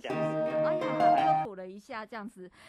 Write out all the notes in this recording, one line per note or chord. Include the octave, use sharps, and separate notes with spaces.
D#3 A#3 D#4 G4
D#3 A#3 D#4
D#3 A#3 D#4 C5
F5
D#3 A#3 D#4 G5